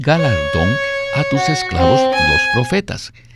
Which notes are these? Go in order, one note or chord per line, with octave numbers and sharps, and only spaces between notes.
C#5
F#4
C4
G#5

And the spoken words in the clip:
galardón a tus esclavos los profetas,